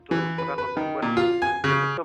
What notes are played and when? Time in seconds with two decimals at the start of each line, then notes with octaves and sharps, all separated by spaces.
0.11 E3
0.38 B4
0.58 B4
0.77 D#3
1.02 A#2
1.17 F4
1.42 G#5
1.64 C#3